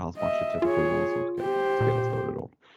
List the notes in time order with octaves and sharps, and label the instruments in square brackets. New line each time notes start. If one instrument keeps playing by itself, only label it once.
[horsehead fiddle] D#5 E5
[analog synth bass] F4 [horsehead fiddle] G#4 C#5
[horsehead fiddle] G4 C5
[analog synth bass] A#2